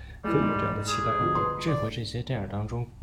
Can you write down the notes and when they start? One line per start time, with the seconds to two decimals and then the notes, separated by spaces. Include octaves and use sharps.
0.24 E3 G3 G#3
0.43 G#2
0.87 G#4
1.19 B2 D3 F3
1.35 B4 C6
1.67 D5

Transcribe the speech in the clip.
可以有这样的期待啊。啊，这回这些电影当中，